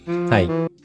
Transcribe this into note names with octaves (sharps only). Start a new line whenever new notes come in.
F3
E3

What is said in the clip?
はい。